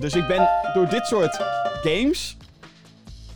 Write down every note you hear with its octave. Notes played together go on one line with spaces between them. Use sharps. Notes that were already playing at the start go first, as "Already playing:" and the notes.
Already playing: C5
G4 D#5 G5
D#5 F5 A5
D#5 F5
D#5 F5
D#5
F5
G5
D5 F5
D5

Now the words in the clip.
Dus ik ben door dit soort games